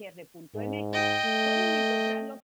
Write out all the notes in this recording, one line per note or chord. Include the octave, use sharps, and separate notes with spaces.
G#2
D#5 G5
A3